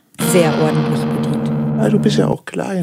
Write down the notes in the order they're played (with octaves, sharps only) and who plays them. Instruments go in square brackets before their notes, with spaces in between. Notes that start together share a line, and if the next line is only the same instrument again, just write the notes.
[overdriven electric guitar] D2 A#3